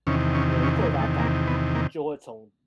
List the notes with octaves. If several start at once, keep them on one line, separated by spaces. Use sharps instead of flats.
E2 C3 D#3 C#4
C#4
C#4
A#3
A3
A#3
B3
A#3